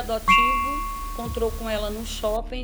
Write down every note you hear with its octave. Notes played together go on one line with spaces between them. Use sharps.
C#6 C7 D7 E7 F7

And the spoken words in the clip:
adotivo encontrou com ela no shopping